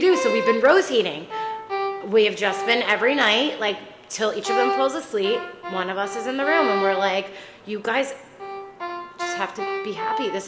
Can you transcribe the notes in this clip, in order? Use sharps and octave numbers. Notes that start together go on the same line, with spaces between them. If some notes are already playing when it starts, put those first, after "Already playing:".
C5
A4
G4
G4
A4
G4
F4
F4
G4
G4
G4
F4
F4
G4
A4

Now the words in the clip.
do? So we've been rotating. We have just been every night, like, till each of them falls asleep. One of us is in the room, and we're like, you guys just have to be happy. This